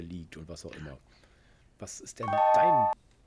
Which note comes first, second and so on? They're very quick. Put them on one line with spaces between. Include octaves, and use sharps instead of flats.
C#6 G5 D#5 A5